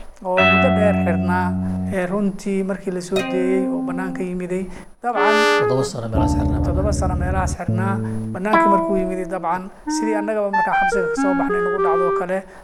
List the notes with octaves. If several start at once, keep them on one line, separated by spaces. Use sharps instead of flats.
F#2 E5
C4 D#5
D4 G#4
E1 C#2 B2 D4
A2
E4
D#4
A5
G5
A#4
C#4
G#4
G4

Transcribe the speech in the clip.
oo muddo dheer xirnaa ee, runtii markii la soo deeyey oo bannaanka yimiday dabcan toddoba sano meelahaas xirnaa banaankii markuu yimid dabcan sidii annagaba markaa xabsiga ka soo baxnay nagu dhacdoo kale